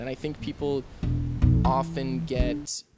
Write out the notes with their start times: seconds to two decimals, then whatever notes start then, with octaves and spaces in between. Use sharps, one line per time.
1.03 E1
1.42 B1 F2
1.65 E3
2.36 C#3 D4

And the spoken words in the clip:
And I think mm-hmm. people often get